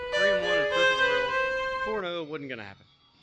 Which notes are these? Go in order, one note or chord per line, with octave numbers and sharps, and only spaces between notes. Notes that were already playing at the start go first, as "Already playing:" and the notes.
Already playing: B4
D5
G#4 D5
C5
B4
C5